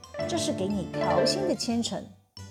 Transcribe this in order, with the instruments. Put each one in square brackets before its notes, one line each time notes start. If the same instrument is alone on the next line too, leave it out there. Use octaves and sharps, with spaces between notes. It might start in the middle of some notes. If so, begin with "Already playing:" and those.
[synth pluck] D5
[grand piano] D3 A3 D4 F4 A4 [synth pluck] E5
[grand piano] D3 A3 D4 F4 A4 [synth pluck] D5
[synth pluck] E5
D5
C5